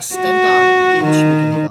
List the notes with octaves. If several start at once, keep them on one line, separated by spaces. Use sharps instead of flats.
F#4
D#3